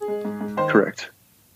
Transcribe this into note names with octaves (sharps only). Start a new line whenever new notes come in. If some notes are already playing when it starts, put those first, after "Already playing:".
Already playing: G#4
G#3
G#2
G#2
D#3 C5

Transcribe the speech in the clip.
Correct.